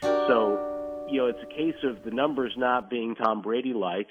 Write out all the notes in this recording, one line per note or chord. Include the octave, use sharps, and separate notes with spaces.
D4 F#4 G4 A#4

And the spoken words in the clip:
So, you know, it's a case of the numbers not being Tom Brady like.